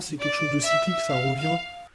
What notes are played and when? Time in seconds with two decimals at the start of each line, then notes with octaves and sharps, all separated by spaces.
0.20 D5
0.64 E5
1.08 F5
1.38 F5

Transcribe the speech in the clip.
c'est quelque chose de cyclique, ça revient